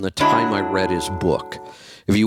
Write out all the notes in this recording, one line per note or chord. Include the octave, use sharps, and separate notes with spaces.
D3 F#3 G#3 D4 E4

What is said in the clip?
the time I read his book. If you